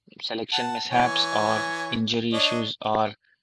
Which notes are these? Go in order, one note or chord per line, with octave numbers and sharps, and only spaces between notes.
F#5 A5
E3 C#5 G#5
D4 C#5 D#5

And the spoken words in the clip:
selection mishaps or injury issues or